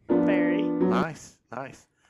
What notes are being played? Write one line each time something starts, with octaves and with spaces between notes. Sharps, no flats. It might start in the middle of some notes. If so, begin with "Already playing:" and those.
F3 B3 D4 F4 A#4
F#3 B3